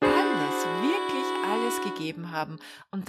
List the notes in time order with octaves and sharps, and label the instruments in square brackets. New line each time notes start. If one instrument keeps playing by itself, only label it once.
[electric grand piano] D4 G#4 C5 [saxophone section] E4 F#4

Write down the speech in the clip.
alles, wirklich alles gegeben haben und